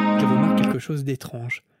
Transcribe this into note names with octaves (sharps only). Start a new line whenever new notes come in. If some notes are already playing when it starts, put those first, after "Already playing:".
Already playing: A#2 G#3 C4 D#4